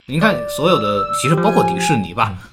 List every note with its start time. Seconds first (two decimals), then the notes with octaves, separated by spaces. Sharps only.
0.21 D5
0.68 E6
1.34 F3 G4
1.45 G#5